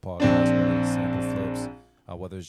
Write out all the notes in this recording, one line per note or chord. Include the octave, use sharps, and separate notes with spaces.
A#1 C4 D4